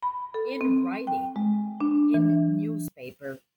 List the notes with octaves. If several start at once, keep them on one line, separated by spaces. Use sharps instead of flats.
B5
A4
C4
G5
G#3
D4
E3